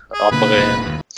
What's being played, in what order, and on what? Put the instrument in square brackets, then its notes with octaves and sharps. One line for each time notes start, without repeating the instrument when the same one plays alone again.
[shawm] G#4
[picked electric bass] B2 D3 A#3 [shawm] B4
[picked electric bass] F1 A#2
D#2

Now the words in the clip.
Aber ähm,